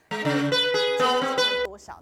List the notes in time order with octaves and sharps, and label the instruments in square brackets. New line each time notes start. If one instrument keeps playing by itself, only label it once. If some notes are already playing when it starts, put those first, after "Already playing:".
[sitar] G#3
C#3
B4
G#4
B3
C4
B4